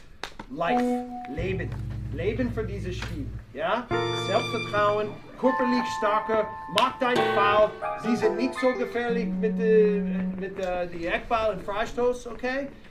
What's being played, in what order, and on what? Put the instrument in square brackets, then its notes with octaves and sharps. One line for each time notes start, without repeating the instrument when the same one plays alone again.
[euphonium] B3 [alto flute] F#5
[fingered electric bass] A#1 G#2 C3 F3
[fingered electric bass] A#2 E3 [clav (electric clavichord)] F4 A4 A#4 [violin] D6
[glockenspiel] A5 C6 A6
[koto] A#2 A3 [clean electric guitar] F#4 G5
[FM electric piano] D#5 F5 G5 G#5 D6 D#6
A3 G#4 F#5 D#6
F4 B4 E5 G5 A5
C6 D#6 A6 C7 C#7
G4
[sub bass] F#3